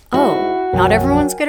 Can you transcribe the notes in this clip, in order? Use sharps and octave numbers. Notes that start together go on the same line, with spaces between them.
G#2 E4 F#4 E5
B1 F#2 F3 F#3 A#4 G5 G#5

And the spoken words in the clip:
Oh, not everyone's good